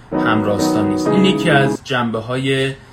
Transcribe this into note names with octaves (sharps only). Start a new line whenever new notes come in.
D#3 F#3 B3 D#4 F#4
D#3 F#3 B3 D#4 F#4
C#3 E3 G#3 D#4 G#4
C#3 E3 G#3 D#4 G#4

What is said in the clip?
همراستا نیست. این یکی از جنبه های